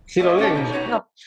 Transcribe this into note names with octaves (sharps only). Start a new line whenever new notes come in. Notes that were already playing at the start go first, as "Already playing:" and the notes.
A3 A#3 A4 C#5 D#5
C#4 D#4 G4 F#5 G5 A5
B2 D#4
B3 D#4 F#4 C#5